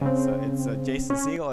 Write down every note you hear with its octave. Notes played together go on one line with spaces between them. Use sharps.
C#3 C4
C#4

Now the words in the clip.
It's it's Jason Segel.